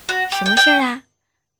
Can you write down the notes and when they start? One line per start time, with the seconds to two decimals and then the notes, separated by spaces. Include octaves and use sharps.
0.09 F#4
0.32 G4
0.46 G5
0.57 G5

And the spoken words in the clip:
什么事儿啊？